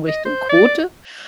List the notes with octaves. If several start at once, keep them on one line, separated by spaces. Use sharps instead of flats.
D#5
C5
D5